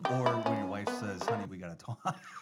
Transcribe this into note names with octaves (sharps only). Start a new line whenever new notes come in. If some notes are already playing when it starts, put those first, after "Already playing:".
G4
E4
C#4
B3
G3
A#3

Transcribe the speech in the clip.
Or when your wife says, "Honey, we got to talk."